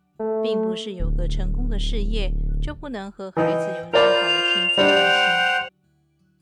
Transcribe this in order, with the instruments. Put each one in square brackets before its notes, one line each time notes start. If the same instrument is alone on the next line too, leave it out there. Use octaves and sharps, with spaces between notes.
[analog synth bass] A3
D1
[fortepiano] E3 D#4 [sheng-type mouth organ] G5
[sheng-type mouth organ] F4 C5 G6 [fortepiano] A#4 D5 B5 [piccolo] F7
[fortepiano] G3 D4 [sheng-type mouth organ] C5 F#5 G5